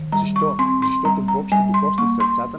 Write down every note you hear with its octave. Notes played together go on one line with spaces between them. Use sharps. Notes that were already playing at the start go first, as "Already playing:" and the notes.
Already playing: D#3
G3 A#5
C#6
C4 C6
C6
G3 A#5
A#5
G3 G#5
C6
A#3 C#6
C6